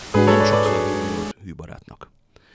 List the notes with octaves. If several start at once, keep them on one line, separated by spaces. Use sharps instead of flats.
G#2 G#3 D4 F#4 G#4 B4
A4 C#5
B4 D5
B4 D5
G#4 B4